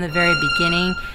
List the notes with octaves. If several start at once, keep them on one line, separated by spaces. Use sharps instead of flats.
F6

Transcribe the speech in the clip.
the very beginning,